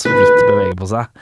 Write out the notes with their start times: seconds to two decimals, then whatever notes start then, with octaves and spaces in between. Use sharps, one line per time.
0.05 B4